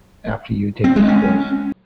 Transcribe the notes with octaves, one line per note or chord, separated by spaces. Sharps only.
C4
G#3
C#4